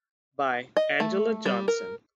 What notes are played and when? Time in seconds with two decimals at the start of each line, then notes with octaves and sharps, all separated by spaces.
0.77 D#5
1.00 A3
1.46 G3
1.68 A#4